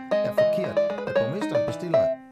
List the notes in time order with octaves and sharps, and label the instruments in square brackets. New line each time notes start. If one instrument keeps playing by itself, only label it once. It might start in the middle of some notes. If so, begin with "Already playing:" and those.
Already playing: [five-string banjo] C4
G#3 D#5
E3 D#5
G#3
D5
G#3
B4
C5
G#3 C#5
D#4
D5
E3
C4 E5